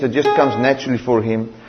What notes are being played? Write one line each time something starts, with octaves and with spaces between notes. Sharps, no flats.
G#4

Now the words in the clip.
that just comes naturally for him,